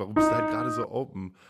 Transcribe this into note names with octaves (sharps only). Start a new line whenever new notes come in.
D#4